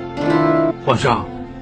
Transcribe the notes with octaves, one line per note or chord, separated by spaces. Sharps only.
D#3 F3 D4 E4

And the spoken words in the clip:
皇上，